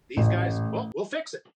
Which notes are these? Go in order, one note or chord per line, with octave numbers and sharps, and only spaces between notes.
A1